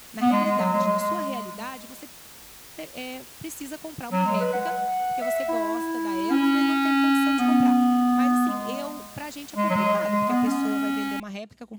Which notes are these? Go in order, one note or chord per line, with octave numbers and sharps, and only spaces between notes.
B3
G#3
G#3
F#3
G#3
G#3
G#3
G#3
F#3
G#3
B4
F#5
E5
E4
C#4
B3
G#3
G#3
F#3
G#3
G#3
B3
C#4